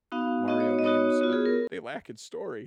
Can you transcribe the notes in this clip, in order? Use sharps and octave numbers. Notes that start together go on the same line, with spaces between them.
B3 D#4 F#4 F5
B3 D#4 F#4 D#5
C#5
D#5
B3 D#4 F#4 C#5
B3 F4 F#4
G#4
A#4